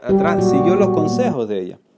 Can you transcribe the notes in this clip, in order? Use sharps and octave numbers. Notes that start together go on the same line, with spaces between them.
G3 G4
A#2
A#2 F#3 F#4
B3
G3
A#2
A#2
B3